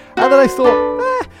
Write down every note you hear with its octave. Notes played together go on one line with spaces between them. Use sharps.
F#4 C5
D4 A4 B4